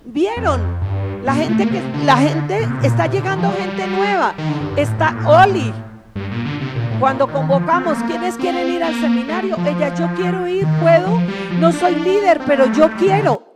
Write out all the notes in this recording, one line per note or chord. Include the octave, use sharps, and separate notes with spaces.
F2
G2
A#2
C3
A3
A#3
C3
D3
A#2
C3
A#2
C3
D3
D#3
F3
G3
D#3
D3
G2
G2
A2
A2
A#2
A2
A#2
A2
G2
A#2
D3
C3
A#2
A2
A#2
D#3
F3
C4
A3
A#3
C4
A#3
A3
F3
D#3
F3
G3
F3
D4
C4
A#3
A3
G3
A3
G3
D#3
D3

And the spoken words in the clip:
¿Vieron? La gente que la gente está llegando gente nueva. Está Oli. Cuando convocamos, ¿quiénes quieren ir al seminario? Ella, yo quiero ir, ¿puedo? No soy líder, pero yo quiero.